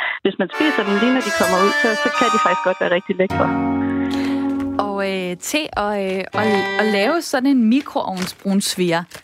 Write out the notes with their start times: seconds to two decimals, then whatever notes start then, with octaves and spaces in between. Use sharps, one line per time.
0.52 C#4 D4 F4 F#4 A4 D5
0.84 G#3 E4 G#4 C#5 F5 G#5
1.19 E4
1.55 D4 D5
2.12 G5 A#5 D6 D#6
3.30 F#2 D#3 A#3 C#4 F#4
6.34 G3 G4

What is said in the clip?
hvis man spiser dem lige når de kommer ud, så, så kan de faktisk godt være rigtig lækre. Og øh, til at, øh, at, at lave sådan en mikroovnsbrunsviger,